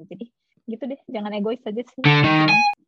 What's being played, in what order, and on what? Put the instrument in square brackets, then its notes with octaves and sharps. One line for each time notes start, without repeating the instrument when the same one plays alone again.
[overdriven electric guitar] D3
D#3
G#5